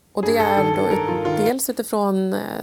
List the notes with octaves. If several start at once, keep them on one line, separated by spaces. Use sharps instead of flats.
G2 G#4
A4
D#3 A4
A4
G2 A#4
F4
D#3 F4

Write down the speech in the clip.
Och det är då ut, dels utifrån eh,